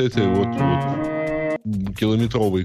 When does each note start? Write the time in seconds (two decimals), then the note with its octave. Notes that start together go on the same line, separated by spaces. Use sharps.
0.14 A#2
0.56 C#3
0.97 D#3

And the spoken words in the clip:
этой вот, вот километровой